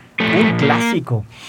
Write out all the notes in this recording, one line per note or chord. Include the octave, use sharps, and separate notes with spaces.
A#2 F3 A3
A#3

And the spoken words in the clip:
un clásico.